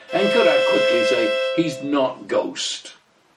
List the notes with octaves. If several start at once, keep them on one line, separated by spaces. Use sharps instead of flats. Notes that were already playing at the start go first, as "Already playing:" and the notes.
C5 E5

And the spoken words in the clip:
And could I quickly say, He's not ghost.